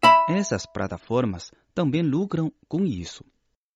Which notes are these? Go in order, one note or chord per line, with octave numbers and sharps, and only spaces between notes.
E5 B5